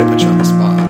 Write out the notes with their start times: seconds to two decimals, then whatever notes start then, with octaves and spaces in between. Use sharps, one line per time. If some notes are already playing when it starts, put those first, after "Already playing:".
Already playing: A#2 D#4
0.21 F3